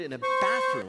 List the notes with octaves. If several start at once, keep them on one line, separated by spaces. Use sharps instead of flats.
C5 C#6